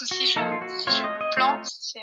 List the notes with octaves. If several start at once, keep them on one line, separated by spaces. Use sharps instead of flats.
F#4
F3 A#3 D#4 A4
F4
F#4
A3 C4 F4 C#5
D#5
D#5
A3 C4 F4 C#5